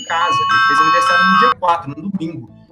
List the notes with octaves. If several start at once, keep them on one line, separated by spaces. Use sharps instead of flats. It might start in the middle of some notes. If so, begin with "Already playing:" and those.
Already playing: F#7
C#6
E6 G6
C#6
E6 G6
D#6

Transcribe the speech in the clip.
casa. Ele fez aniversário no dia 4, no domingo.